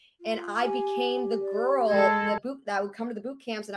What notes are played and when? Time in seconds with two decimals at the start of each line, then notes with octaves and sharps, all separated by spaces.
0.21 F4
0.62 G4 G#5
1.41 D5
1.89 G#3 A4 G#6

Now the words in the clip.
and i became the girl the boot that would come to the boot camps and